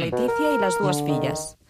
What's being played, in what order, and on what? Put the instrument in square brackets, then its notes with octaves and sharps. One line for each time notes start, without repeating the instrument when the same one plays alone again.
[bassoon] B2
A#4
[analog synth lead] D3
[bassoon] D#3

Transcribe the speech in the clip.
Letícia i les dues filles.